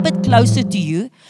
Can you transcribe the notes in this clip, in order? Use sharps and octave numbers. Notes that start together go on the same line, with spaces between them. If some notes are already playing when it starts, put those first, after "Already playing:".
Already playing: F3 G3
A2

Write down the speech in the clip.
bit closer to you.